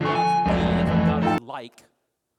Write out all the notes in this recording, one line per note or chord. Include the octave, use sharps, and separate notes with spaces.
D3 F3 A4 G#5 C#6
G#5
F1 F3 F#3 G#3 D5
F2 A2 E3
D#4 F4 A4 G5